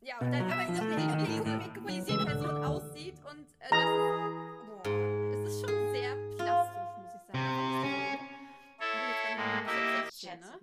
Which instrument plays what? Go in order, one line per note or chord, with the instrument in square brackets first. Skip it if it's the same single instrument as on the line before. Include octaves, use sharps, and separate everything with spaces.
[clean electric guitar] B2
F#3
E5
F3
A3
D#3
D#3
A2
A2
[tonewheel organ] F#3
[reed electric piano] C#3 G#3 A3 [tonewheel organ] E3 E6
[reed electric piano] C2 A2 F#6 [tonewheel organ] D3
[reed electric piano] D6
D#2
[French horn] E3 [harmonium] G#4 [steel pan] A#5
[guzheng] G#2
G#4
F4
[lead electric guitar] C3
C#4
[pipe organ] E4 A4 C#5
A2 G#3 A#3
A#3 E4 G4 D#5 E5